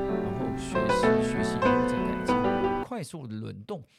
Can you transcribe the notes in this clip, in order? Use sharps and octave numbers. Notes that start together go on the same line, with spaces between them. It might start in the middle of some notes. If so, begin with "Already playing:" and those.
Already playing: C3 G3 G4
F#3 A3
C3
F#3 A3 C5
B4
B2 A3 A4
F#3 A3
C5
B2 B3 B4
F#3 A3
A2 B3 B4
G3 G4
G3 G4